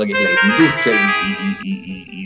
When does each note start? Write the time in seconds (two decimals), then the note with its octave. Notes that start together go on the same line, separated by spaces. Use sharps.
0.14 C5
0.25 C5
0.37 A#4
0.49 G#4
0.60 E4
0.77 E4
0.92 G4
1.07 G#4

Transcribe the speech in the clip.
lo que es la industria y,